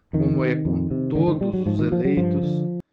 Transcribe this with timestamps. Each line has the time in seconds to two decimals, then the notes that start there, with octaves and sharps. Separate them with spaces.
0.13 F2 D#3
0.39 C3
0.65 F2
0.91 C3
1.15 G#2 D3
1.28 D#3
1.41 G3
1.53 F#3
1.66 G#2 F3
1.79 D#3
1.92 F3
2.05 F#3
2.17 G2 F3
2.43 D3